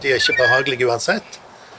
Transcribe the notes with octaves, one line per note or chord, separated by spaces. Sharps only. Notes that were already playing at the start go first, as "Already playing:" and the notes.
A6
F#6
D7
A#6
G#6